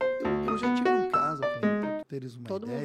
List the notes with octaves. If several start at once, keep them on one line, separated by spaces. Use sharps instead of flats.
C5
D2
D#6
B3
F#4
E6
D5
G#3
D#4